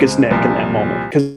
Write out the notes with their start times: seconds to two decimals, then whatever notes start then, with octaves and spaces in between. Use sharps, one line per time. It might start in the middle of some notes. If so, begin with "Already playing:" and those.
Already playing: C#2 C#3 G#3 C4
0.31 C2 A#2 F3